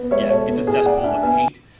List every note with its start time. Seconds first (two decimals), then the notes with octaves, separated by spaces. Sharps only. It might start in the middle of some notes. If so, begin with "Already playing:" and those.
Already playing: B3
0.11 G#3 C#5 E5
0.30 B2 A4 C#5
0.48 B3
0.67 A2 G#4
0.85 A2 D5 F#5
1.04 D4 E5 G#5
1.23 B3 E5 G#5